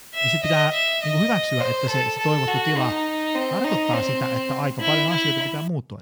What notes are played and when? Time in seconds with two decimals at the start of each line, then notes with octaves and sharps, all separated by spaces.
0.14 E5
0.43 D#5
0.73 E5
1.03 D#5
1.60 C5
1.89 A4
2.18 A4
2.48 F#4
2.77 D#4
3.35 C4
3.64 D#4
3.94 C4
4.80 E4
5.10 E4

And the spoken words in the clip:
niin sitten pitää niin kuin hyväksyä, että se, se toivottu tila tarkoittaa sitä, että aika paljon asioita pitää muuttua.